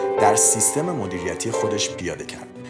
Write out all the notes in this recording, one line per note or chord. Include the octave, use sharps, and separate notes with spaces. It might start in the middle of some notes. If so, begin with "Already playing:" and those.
Already playing: G4 B4 C5
A4 C5
A4 C5